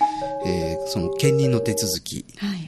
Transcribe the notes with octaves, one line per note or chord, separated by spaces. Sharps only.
D#4 G#5
C#5
G4
C#5
C#5
G4
A#4
C#5
D#4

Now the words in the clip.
えーその兼任の手続きはい。